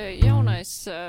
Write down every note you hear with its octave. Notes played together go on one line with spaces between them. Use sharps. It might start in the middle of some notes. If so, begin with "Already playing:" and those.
A2